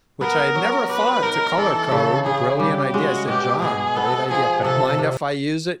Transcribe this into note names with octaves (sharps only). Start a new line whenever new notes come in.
B3 A#4
F#3
G4 B4
D#4 A#4
E3 A4
C#3
C#3 G#4
G3 G4
G#3 F#4
B2 G4
B2 G#4
B3 A4
F3 G#4
C3 A4
C3